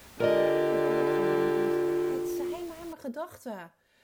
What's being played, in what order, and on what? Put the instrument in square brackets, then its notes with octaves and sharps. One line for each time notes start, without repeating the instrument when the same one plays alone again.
[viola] D3 G4 [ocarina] F4 [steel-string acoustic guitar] A#4 D5 D#5